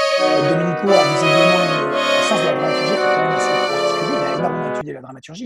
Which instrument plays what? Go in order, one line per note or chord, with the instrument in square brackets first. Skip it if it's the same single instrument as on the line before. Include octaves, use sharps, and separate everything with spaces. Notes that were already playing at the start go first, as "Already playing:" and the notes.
Already playing: [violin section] C#5 D#5
[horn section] D#3 F#3 B3 D#4 F#4
[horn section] B2 F#3 B3 E4 [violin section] D5
[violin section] C#5 D#5
[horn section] C3 F3 A3 D4 F4
[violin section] C#5 D#5
[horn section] D#3 F#3 A3 C4
[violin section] D5
[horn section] B2 G3 C4 D#4 F#4
[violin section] D5
[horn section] C#3 F3 A3
B2 G#3 B3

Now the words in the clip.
Domenico a visiblement une, un sens de la dramaturgie qui est quand même assez particulier. Il a énormément étudié la dramaturgie.